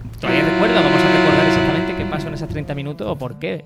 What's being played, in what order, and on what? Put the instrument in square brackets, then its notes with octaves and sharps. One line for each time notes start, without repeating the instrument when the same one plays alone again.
[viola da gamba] F#3 E4 F4